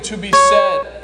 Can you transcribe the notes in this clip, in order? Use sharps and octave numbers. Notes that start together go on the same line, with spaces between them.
C#5